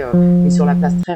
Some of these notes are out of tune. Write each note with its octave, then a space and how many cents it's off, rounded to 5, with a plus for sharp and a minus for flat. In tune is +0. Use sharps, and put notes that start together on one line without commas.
F3 +20